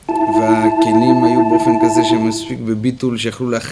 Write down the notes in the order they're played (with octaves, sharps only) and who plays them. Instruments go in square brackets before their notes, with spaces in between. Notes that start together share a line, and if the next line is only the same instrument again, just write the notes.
[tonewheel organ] E4 A5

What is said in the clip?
והכלים היו באופן כזה שהם מספיק בביטול שיכלו